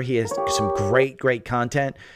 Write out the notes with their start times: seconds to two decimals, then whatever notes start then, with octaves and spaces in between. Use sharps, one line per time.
0.25 A#4
0.31 C#5
0.37 G4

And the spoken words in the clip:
He has some great great content.